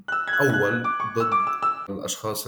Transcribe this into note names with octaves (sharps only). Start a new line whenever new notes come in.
F#6
E6
G#6
F#6
G#6
F#6
F#6
D6
C#6
E6
D6
E6
E6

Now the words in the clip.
أول ضد الأشخاص